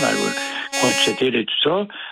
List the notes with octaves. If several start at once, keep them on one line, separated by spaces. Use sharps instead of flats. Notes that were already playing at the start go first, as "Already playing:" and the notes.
Already playing: C#4
C#4